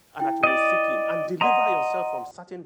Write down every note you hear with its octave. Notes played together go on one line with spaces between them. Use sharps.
E4 G5
D5 D#5
D5 D#5 F#5 A#5 C6